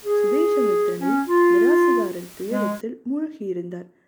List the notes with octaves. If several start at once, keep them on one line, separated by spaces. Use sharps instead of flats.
G#4
C#4
F4
G#3